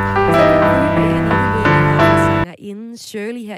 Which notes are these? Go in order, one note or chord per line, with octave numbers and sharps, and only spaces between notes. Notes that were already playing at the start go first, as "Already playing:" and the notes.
Already playing: G2
G4
E3
E4
D#4
G2
E3
G2
D3 F3
G2 E4